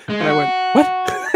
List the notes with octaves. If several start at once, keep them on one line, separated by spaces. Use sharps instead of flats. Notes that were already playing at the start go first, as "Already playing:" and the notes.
G#3
F4
F#4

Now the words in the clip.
And I went, What?